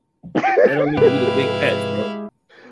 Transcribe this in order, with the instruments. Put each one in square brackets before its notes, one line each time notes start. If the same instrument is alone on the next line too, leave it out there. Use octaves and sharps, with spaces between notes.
[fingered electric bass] G#2 C3 F3 [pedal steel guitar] G#3 G4 [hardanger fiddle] E4 F5 [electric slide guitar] B4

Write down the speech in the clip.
that don't need to be the big patch, bro.